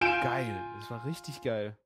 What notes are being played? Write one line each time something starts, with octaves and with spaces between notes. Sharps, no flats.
F4 G#5 G6 D7 E7